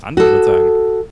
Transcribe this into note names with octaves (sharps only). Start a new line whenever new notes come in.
F#4 A4